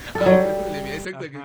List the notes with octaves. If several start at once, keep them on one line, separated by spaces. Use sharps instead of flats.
A4
G3
F#3
G3